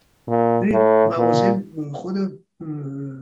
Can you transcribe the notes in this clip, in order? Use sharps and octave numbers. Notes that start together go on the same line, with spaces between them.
A#2
A2
A#2